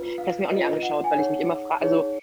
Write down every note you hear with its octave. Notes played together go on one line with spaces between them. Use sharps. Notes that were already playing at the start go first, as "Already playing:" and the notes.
Already playing: F4 B4
F5
F4 B4 D#5
F#5
G#5
D#4 G#4 C#5 F#5
D#4 G#4 C#5